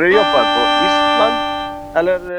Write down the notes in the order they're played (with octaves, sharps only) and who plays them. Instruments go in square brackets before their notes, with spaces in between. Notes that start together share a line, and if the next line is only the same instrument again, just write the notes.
[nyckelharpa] D4 G5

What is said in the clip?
jag jobbade på Island, eller